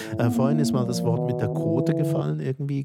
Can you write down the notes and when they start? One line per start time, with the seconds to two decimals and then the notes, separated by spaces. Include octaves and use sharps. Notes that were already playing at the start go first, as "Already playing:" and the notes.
Already playing: A2
0.22 B3
0.33 A2 A#3
0.73 A#2 G#3
0.83 F#3
0.93 F3
1.03 E3
1.13 B2 D#3
1.54 E3
1.86 D#3
1.93 D3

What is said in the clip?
Äh, vorhin ist mal das Wort mit der Quote gefallen, irgendwie.